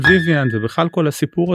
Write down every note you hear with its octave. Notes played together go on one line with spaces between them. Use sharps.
G#6 A6